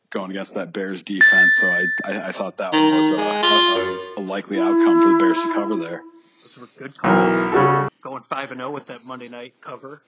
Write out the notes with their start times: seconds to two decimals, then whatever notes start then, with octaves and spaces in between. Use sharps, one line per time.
1.21 A6
2.73 D#3
2.91 D#3
3.17 G#3
3.43 F4
3.75 F#2
4.53 E4
7.04 B1 E3 A#4
7.52 C#3 G3 F#4 A4